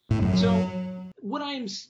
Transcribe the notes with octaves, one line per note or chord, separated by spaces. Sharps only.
A2
F#2
F#3